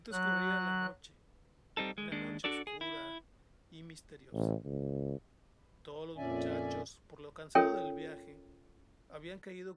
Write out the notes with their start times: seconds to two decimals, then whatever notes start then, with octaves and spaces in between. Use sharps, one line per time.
0.12 F#3 F#6
1.77 G3 C4 D#4 A4
1.98 G#3
2.12 D#2 G#3 D4
2.44 D4 F#4 A4 D5
2.67 G#4
2.81 E4
4.34 A1
4.65 C#2
6.17 F2 A#2 C#4 D5 E5 G#5
7.55 C#4 F4 A4 A#4 C#5 G5